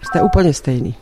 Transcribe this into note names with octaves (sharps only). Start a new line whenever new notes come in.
F#5 C#6 E6 G6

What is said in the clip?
Jste úplně stejný.